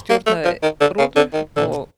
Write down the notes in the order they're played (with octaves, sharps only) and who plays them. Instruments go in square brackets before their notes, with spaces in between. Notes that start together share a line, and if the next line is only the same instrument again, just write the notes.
[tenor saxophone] A#3
A3
F3
D#3
D3
C#3
D3
D#3
D3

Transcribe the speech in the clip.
stjórnaði brúðu og